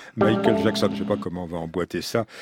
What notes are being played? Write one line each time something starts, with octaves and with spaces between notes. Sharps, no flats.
A#2 F3 G3 G#3 C#4
A3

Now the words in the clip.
Michael Jackson. Je ne sais pas comment on va emboîter ça